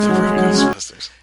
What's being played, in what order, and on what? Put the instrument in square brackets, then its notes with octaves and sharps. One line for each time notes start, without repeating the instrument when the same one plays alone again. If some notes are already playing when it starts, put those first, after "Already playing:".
Already playing: [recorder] G#3
[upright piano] F#3
F#3
[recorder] C#4